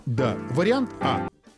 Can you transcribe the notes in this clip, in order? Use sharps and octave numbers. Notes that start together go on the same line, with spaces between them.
G2 E3 A3 E4 A4
G2 F3 C4 G4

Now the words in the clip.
Да. Вариант А.